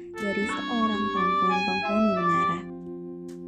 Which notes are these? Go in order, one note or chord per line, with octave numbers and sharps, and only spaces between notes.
A4
C#5
C#5
D5
G#5
E5
D5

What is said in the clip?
dari seorang perempuan penghuni menara.